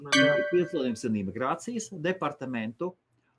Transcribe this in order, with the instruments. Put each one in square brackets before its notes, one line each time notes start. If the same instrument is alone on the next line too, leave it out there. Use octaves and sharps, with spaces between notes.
[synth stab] D5 C#6 F#6 G6 B6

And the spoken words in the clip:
pilsonības un imigrācijas departamentu.